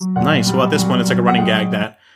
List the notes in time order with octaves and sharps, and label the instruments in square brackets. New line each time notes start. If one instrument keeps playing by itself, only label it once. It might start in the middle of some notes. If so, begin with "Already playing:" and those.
Already playing: [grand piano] F#3
A#2 F#5
G3
F#3
F#3
F#5
G#3 G5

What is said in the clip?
nice. Well, at this point, it's like a running gag that.